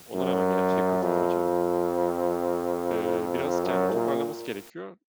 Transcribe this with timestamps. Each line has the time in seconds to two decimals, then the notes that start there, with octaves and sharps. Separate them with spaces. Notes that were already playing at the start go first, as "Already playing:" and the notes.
0.14 F#2
1.02 F2
3.64 F#2
3.93 A#2